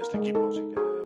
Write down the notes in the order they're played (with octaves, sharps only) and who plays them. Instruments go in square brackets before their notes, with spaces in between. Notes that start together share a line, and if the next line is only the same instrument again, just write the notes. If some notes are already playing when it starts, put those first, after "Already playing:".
Already playing: [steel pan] A#4
G#3
D#4 A4
D#4
F#4 G#4